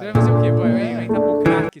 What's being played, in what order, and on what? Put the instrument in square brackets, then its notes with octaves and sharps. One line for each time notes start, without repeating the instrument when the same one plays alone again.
[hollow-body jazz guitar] A#2 [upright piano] A3 D4
[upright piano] A#2
A3 D4
[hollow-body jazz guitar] E3